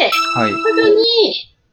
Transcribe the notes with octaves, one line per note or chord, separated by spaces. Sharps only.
E4 E6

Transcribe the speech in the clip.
はい。徐々に